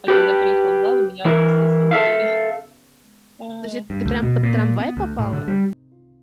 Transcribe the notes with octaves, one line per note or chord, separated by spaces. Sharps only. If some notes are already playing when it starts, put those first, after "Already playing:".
G4 B4
E3 E4 A#4
A4 E5 F5
G2
D2
B2
A#2
B3
D2
A2
D3
G3